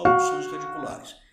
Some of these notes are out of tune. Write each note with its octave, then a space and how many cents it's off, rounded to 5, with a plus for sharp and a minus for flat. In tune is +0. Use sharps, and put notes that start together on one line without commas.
F#4 +0 F5 +20